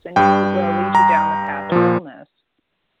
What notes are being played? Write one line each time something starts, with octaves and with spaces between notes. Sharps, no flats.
G2 G3 G5
A#5
A#2 F3